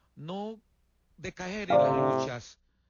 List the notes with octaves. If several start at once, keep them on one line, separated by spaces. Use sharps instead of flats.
A2 C3 D5 F5